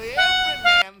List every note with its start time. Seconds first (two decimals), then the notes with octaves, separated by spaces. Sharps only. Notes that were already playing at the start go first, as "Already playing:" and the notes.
0.17 F#5
0.64 F5